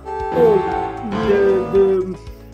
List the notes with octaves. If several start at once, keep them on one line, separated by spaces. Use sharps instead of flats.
G4 A4
F2 E3 F#3 F4 C#6
F#5 G5
D2 A2 A3 E4 F4 C5 B5
G3 A#3 B3 B4 D5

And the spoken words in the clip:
all the the